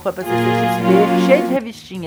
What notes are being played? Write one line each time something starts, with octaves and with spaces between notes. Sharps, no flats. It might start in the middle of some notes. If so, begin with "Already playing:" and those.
A#2 F#3 A#3 F4 G#4
F#3 A#3 C#4 F4